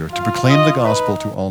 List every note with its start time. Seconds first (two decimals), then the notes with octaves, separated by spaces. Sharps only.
0.13 F4 F5
0.49 D#5
0.84 D#4 B4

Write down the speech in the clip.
earth, to proclaim the gospel to all